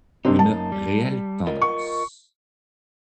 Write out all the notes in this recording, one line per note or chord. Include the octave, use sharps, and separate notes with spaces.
F#2 C3 A#3 C4 D4 D#4
A5
G3
F4 A#4 D#5
C#6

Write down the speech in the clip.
une réelle tendance.